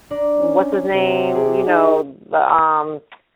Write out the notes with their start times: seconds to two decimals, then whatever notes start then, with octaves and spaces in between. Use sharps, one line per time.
0.10 D4 D5 A#5
0.40 C#4
0.94 C3
1.34 G#4 D6 D#6
1.66 D#4 G4